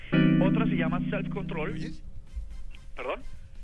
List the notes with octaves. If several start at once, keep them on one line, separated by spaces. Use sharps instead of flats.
D#3 F#3 B3 C4 D#4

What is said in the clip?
Otra se llama Self Control. ¿Oyes? Perdón.